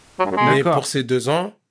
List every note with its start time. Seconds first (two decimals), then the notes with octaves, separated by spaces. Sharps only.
0.19 F#3
0.25 G2
0.31 F#2
0.37 G#3